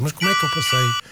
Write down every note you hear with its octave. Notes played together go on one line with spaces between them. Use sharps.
D6 F#6 B6 D7 F#7
D6 F#6 B6 D7 F#7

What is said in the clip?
Mas como é que eu passei